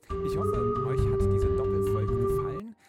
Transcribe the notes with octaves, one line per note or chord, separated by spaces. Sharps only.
F2 G4
G2
G#4
A#2
C3 G4
G#2
G2
F2
G2
G#2
A#2 G4
D3